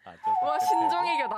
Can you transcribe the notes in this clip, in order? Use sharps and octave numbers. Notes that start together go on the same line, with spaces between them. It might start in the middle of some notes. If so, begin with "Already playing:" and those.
A5
F#5
A5
A#5
A5
A#5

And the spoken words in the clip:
아, 저 와, 신종의 겨다.